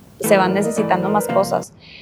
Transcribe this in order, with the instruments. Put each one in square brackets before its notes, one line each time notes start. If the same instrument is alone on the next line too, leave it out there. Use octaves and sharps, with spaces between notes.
[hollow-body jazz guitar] G#2 E3 A3 [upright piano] B4
[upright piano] A#4
D5
D#5
[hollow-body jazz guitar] G#2 E3 A3 [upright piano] D5
[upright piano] C5
A#4
B4
[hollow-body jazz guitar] C3 F3 A#3 [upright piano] F5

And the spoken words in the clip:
se van necesitando más cosas.